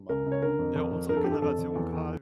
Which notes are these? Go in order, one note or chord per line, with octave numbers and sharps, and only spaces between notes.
C#2 A#4
C#2
C#5
D3 A#4
F2
F2
F2
G2 A#4
A4
G2 G4
A4
F2 A4
F2
E2
E2